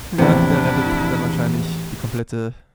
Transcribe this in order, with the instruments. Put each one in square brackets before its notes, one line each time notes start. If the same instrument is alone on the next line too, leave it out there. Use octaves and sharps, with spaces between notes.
[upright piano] A#1 E2 [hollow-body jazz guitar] A2 C3 [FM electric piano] E3 [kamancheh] D4 E4